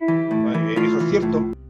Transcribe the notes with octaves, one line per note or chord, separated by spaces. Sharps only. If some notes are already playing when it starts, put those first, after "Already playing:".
Already playing: E4
E3
A2
E3
A2 F4
E3
A2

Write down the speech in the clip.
eh, eso es cierto,